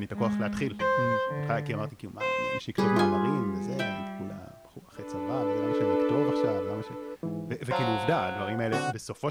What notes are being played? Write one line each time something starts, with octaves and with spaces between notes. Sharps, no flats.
G#3
C5
D3
C5
G3 G#4 B4
F4 G#5
E5 G5 B5
D4 A4 B4
G#2 E3
F#3 C5 F5 A5
D3 C4 D4 F#4